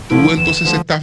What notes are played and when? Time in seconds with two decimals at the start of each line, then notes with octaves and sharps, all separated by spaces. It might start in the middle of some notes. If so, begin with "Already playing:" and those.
0.10 D3 F3 A3 E4 D7
0.37 E2 E7
0.56 E7
0.65 D3 F3 A3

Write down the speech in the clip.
tú entonces estás